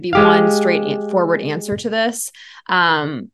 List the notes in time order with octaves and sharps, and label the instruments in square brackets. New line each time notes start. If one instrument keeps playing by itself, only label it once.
[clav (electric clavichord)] G#3 G4 F5